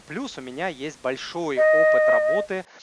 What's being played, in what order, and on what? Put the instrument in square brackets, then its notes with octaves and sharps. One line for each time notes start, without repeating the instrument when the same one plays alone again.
[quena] D#5